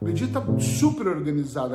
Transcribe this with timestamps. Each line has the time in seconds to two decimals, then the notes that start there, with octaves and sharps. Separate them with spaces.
0.02 G#2
0.47 E2 A2 C3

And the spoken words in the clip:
Meu dia está super organizado.